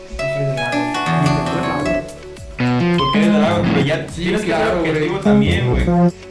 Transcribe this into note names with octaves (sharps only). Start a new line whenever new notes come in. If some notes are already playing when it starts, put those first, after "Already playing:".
E5
G#5
D4
F#4
E2
D4
C3
C#5
E5
B2
F3
C6
G#3
G#2
F2 A2
G#3
F2
B2
B1
F3